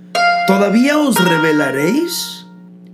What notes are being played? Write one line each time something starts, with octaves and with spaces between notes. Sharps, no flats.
F5
A#4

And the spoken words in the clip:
¿Todavía os revelaréis?